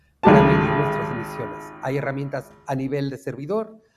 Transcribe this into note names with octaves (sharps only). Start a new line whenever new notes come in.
G#1 C#2 G4 A5